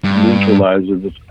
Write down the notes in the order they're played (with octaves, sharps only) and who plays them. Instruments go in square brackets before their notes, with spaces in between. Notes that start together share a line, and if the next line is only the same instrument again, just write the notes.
[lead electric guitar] G2